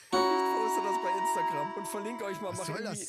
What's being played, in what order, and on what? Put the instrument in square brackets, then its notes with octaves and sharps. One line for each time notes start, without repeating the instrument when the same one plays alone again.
[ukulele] C#4 [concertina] E4 [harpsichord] F#4 [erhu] A#5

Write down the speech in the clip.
Ich poste das bei Instagram und verlinke euch mal, Was soll in, das die, in